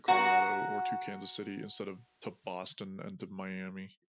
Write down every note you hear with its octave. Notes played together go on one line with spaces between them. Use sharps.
F#4 F#5 A#5